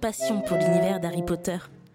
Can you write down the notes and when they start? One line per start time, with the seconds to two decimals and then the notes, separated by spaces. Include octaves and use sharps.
0.20 C3 E5
0.42 D#5
0.50 F#3 E5
1.07 F3